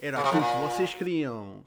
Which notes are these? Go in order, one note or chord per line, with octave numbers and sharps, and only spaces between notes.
C#3
C3
F2
A#2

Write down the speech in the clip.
Era aquilo que vocês queriam.